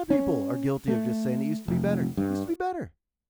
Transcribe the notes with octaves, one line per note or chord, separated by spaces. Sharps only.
C#4
A3
F1
G2